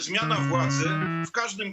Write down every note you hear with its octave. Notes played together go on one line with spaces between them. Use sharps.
D#3
C#3
C3
C#3
D#3
F#3
E3